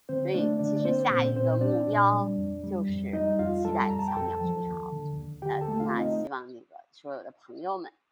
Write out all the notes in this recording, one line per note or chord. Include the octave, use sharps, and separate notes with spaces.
D3 C4 C5
A3 D4 D5
D3 D4 D5
D5
A#3 C4 C5
A#2 C4 C5
A#2 C4 C5
C5
C4 D4 D5
A#2
G3
F2
G3
F2
G3 D#4 D#5
F2 F4 F5
G3 A4 A5
F2 A#5
A5
G5
F2 A4 A5
F3
D#2
D3
D#2
D3 G4 G5
A4 A5
A3
F4 F5
C4
D#4 D#5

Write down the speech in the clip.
所以其实下一个目标。就是期待小鸟出巢，呃，那希望那个所有的朋友们